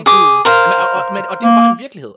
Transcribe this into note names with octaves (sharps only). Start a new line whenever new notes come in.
G#4 D6
A#4 C5 F5
A#3